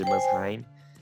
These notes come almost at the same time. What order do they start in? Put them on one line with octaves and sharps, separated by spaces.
G5 C5 G#5